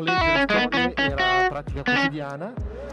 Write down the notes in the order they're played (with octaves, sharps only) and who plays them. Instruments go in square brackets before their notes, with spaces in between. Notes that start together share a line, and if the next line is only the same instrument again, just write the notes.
[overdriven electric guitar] F#4
E4
C#4
G#3
B3
C#4
B3
C#4
F#4
B3
C#4